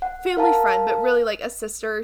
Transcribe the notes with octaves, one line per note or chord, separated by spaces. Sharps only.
F#5
A#4 F5 A5 A#5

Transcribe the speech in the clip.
family friend, but really like a sister.